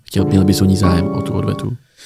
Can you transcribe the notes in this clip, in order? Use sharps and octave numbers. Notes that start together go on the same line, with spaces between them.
D3 F3 G#3
C#3 E3 G3 C#6